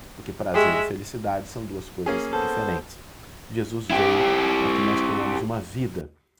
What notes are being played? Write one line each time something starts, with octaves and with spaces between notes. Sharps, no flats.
G#3 G4 G#4 E5 G5
A#3 C#4 G#4
B3 A4 C5
E4 G4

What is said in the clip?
porque prazer e felicidade são duas coisas diferentes. Jesus veio para que nós tenhamos uma vida